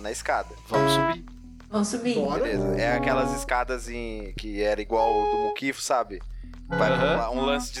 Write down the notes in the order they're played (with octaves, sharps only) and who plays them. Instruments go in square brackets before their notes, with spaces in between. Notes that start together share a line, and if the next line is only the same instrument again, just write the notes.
[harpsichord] C#3 [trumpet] E4
[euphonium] F#2 [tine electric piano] B2 D4 [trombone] G3
[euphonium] C#3 [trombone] B3 [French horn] C#4
[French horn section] G#4 [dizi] G#5
[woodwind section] C#3 F3 C#4 B4
B3